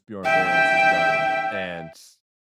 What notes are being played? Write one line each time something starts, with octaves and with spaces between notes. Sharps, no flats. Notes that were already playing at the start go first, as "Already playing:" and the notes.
E5 G5